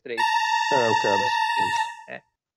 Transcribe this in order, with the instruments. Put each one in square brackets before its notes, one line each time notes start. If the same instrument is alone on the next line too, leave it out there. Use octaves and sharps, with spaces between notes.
[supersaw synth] A5 A#5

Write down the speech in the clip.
três. É, o Kevson, isso. É.